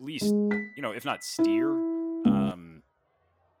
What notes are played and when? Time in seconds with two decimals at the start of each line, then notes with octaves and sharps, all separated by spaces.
0.21 G#3
0.51 B6
1.39 E4
2.25 C#2